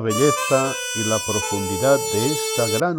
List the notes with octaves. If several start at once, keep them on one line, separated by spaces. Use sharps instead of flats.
D5
C5
B4
A4